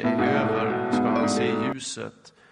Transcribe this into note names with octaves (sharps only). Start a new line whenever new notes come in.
A2 B3
G#2 B2
D5
A2
A4
F#4
G#2 B3
A2
D5
G#2
A4